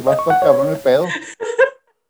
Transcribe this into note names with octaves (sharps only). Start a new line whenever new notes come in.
D#5
C#6
F#5
C#5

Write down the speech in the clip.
va a estar cabrón el pedo.